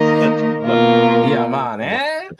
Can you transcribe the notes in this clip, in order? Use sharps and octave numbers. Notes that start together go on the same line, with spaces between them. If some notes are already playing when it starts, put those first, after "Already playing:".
Already playing: D#3 A#3 D#4 A#4 D#5
B2 A#3 F4 A#4